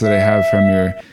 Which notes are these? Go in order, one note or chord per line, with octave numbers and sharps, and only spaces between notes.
E5